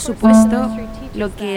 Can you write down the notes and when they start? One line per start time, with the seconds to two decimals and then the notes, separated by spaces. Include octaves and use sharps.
0.23 A3